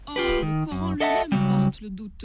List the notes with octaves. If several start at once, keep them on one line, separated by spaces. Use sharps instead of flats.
F4 G4 B4
D#3
F#2
A4 D#5 E5 F#5 G#5 A5
C#3 F#3 G3